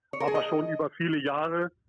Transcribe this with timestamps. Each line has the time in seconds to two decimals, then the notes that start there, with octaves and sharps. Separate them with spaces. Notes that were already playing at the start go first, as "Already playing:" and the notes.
0.13 C#5
0.20 A#4
0.28 G#4
0.35 D#5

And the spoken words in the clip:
aber schon über viele Jahre.